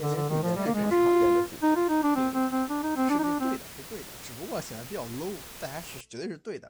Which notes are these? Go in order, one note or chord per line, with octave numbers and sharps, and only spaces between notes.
D3
D3
D#3
F3
G3
A#3
G#3
F4
D#4
F4
D#4
D4
C4
C4
C4
D4
D#4
C4
D4
D#4
D4
C4